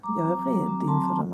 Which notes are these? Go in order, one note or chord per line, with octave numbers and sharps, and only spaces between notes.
F#3 A#5 D6
C4 F#4
F#3
C4 F#4
F#3 A5 C6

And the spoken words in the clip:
Jag är rädd inför de